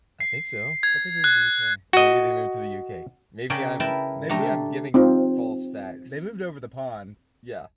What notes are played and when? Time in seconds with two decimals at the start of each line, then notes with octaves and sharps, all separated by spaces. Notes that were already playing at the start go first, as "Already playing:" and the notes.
0.20 C7
0.83 G#6
1.24 F#6
1.93 F#4 D#5
3.50 C#3 A#4 D5 G5 G#5
3.80 E4 A#4 B4 G5 A5 B5
4.29 D3 A3 G4 A#5
4.94 C4 D#4 F4